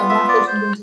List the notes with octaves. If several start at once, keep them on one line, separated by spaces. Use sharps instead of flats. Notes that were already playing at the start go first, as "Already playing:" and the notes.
Already playing: B3 F4
E5
D5
C5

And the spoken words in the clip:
a map or something to